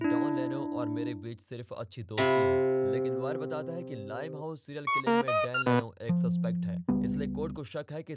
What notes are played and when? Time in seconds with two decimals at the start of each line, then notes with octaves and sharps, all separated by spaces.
0.01 D4 E4
2.17 C3 F4 B5
4.87 C#6
5.07 A#3
5.28 D#5
5.54 F6
5.66 B2
6.09 F3
6.89 C#2 G3 B3